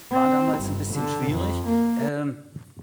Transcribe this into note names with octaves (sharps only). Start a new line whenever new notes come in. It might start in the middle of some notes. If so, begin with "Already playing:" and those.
C4
G1
D3
F2
A#3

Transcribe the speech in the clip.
War damals ein bisschen schwierig. Ähm,